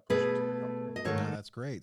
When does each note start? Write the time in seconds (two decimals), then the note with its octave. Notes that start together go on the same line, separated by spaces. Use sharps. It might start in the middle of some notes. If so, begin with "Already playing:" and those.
0.10 B2 A3 G#4 B4
0.96 D#5
1.05 G#2 D#3 A3 A4 C#5